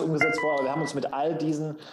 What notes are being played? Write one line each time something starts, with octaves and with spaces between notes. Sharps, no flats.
F5
B5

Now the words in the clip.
umgesetzt worden, aber wir haben uns mit all diesen